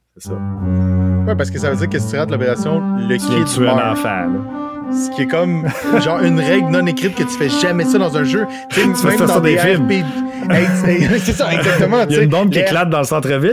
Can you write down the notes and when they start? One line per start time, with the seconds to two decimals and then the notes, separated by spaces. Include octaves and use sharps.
0.25 G2
0.59 F#2
1.57 G2
1.90 A2
2.23 A2
2.56 G3
3.21 D4
3.54 C4
3.86 D4
4.19 C4
4.52 D4
4.85 C4
5.83 D4
6.16 C4
7.14 B3
7.47 D4
7.80 C4
8.13 C4
8.78 B3
9.77 C4
10.09 C4
10.42 F#3
11.41 E3
11.74 D3